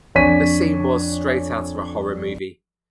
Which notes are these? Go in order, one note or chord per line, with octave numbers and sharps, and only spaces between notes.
F2 D4 C#5 G#5 B6 D#7